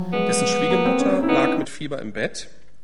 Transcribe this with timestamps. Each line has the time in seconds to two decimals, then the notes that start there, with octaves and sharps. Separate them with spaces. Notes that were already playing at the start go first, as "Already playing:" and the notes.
Already playing: F3 F#3
0.13 G#3 B3
0.70 A#3
0.85 C4
1.00 C#4
1.23 E4
1.28 B3 D#4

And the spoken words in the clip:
Dessen Schwiegermutter lag mit Fieber im Bett